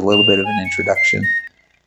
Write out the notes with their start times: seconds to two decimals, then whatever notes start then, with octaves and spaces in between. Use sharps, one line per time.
0.12 F7
0.45 G#5
0.65 C#7
0.96 C7
1.23 A#6